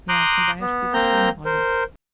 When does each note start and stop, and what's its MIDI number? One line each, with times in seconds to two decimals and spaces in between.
0.09 0.51 82
0.09 0.51 84
0.09 0.51 86
0.09 0.51 87
0.09 0.51 90
0.09 0.51 91
0.61 0.94 59
0.94 1.29 58
0.94 1.29 60
0.94 1.29 82
0.94 1.29 91
1.45 1.84 70
1.45 1.84 72